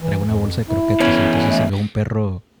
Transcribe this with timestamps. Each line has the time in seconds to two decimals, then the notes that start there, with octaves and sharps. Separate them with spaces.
0.01 E3
0.27 F2
0.69 E4
1.00 B2 E3 C#4
1.48 A3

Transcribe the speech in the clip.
Traigo una bolsa de croquetas. Entonces, si veo un perro